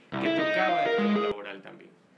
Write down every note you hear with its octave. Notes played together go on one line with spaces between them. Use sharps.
C2
E4
D#4
F5
A#4
G#3
G#4